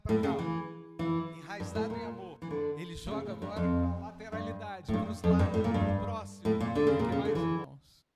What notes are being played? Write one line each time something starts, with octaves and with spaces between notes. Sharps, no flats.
A2
C#3
E3
E3
G2
A2
A#2
E3
D3
A#2
C#3
A2
G2
F2
G2
A2
G2
F2
G2
A2
A#2
G2
A2
A#2
D3
C#3
A#2
C#3
D3
E3